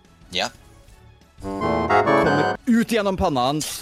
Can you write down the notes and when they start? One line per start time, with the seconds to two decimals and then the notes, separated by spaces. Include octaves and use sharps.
1.43 G2
1.61 E2 A#2 A3 C6
1.89 G#2 F#4 G#4 E5 F5 A#5
2.06 C#3 A3 E4 D5 C#6
2.26 G#2 F#3 G#3 B3 F#6 G6